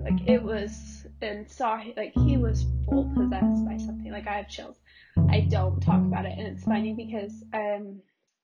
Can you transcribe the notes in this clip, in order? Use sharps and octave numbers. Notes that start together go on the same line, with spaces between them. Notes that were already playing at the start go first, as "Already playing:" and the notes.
Already playing: C#2
F#3
A3
C#2 B2 B3
C#4
B3
A3
F#2 C#3 E3
E3
F#3
A3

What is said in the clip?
Like it was, and saw, like he was full possessed by something. Like I have chills. I don't talk about it. And it's funny because, um,